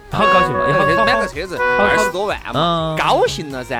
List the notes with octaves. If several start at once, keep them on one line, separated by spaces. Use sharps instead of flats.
B3 F#4 C#5
C#5
B3 F#4 B4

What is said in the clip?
好高兴嘛！好好买个车子二十多万嘛嗯，高兴了噻。